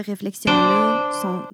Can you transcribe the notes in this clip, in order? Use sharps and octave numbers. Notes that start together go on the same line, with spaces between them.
D4 C5 G5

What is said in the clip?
réflexion-là sont